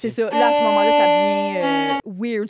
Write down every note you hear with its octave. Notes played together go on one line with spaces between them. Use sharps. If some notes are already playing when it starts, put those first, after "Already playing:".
D4
C#4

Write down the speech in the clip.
C'est ça. Là, à ce moment-là, ça devient euh, weird.